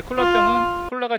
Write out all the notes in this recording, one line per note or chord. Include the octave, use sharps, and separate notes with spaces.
F4